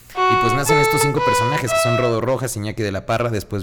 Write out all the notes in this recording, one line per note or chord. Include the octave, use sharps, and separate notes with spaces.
F#4
A4
B4
E5